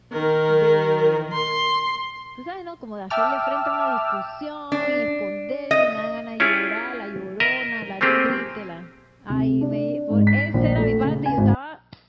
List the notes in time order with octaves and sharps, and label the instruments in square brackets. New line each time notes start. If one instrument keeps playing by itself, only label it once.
[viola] D#3 A#4
C6
[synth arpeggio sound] E5 G5 A5 D6 E6 F6
[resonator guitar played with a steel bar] D4
D#5
[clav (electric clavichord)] C#4 E4 F4 G4 G#4
A#4 D#5 E5 A#5
A3 A#3 C4 G4 G#4
[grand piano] C3
D4
G#2
B6
A#1
A3
C#3
G#5
G#1